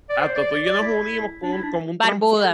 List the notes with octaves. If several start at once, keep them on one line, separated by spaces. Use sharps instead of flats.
D5
C5
D5
D5
D5
E4
D4
E4
D4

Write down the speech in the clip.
Exacto, tú y yo nos unimos como un, como un Barbuda.